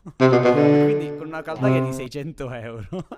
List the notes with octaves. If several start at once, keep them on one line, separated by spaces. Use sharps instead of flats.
C3
B2
B2
D3
C3